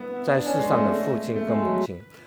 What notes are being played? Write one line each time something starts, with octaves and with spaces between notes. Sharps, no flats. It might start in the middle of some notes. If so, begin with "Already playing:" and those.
Already playing: B3
D4
C#4
G#3
A3
A3
G#3
F#3